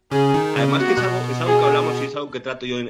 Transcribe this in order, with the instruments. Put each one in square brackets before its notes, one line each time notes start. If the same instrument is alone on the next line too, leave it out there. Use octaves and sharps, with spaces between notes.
[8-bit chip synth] C#3 C#4 [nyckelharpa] G#4
[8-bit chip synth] D#3 D#4
C#3 C#4
[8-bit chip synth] B3 [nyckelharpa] F#4
[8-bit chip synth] A#3
B2 B3
[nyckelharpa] G#4